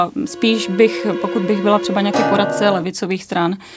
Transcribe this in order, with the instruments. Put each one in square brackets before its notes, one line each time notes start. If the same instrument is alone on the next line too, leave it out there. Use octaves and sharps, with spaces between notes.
[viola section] F4 B4 C#5
[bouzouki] B2 D3 D#3 [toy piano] C#4 D4 F5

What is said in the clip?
spíš bych, pokud bych byla třeba nějaký poradce levicových stran,